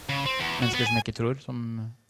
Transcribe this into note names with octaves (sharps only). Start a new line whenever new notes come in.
C#3
C4
E2
F#4
B3
G#5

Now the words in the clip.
Mennesker som ikke tror, som